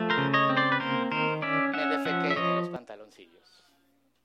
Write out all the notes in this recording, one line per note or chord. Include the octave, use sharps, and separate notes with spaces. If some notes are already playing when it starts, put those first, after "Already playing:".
Already playing: F3 A3
A#4 C5
C#3
C#5 D#5
C4
C5 D5
B4
A#3 A#4 C5
D#3 A#4 C5
C#4 D5 E5
C#4 E5 F#5
F3 E5 F#5
E5
F3 C#5 D#5